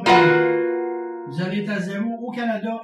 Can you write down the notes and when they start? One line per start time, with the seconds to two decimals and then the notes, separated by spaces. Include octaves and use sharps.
0.06 A#3 F4 F#4 B4 F#5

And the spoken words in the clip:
ben, vous allez être à zéro au Canada